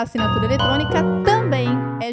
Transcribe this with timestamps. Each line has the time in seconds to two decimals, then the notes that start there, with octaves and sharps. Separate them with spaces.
0.18 D#1 F#2 A#5 D#6 G#6 F7
0.59 G2 B5 C6 F#6
0.90 F#3 F#4 A#4
1.25 B2 F#3 C4 G4 A#6
1.66 C#3 B3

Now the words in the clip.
assinatura eletrônica também é